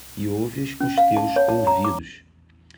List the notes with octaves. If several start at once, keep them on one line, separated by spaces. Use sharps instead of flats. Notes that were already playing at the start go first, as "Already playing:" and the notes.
C#4
F5
A5
C#5
A5
A#5
D6